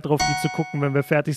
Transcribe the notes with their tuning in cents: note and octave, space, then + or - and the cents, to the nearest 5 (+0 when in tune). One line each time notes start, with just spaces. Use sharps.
F#5 +0 A#5 +25 C#6 -30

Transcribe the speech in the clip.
drauf, die zu gucken, wenn wir fertig